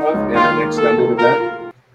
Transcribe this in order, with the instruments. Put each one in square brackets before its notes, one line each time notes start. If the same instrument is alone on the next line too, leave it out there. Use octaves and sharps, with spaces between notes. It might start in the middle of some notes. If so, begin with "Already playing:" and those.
Already playing: [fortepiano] D#4
C#2
[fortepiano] D#3 [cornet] F4
[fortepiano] A#3
[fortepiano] A3 [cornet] A4
[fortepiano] C3
[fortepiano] F4 [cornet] A#4
[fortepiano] F4